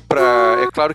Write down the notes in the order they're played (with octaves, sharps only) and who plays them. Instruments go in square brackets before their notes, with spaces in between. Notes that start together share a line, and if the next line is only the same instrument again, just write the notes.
[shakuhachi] F#4